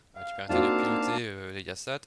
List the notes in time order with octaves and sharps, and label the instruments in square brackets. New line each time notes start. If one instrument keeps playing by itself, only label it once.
[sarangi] F5
[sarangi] A#3 [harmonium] C4 [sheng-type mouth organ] D4 F5 A5 [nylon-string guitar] D#4 F4 F#4